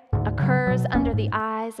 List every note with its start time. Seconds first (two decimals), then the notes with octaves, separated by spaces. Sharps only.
0.13 D2 G#2
0.39 C#3 F#3
0.67 B2 F#3
0.94 E1 D#2 A#3 C#4
1.13 G#2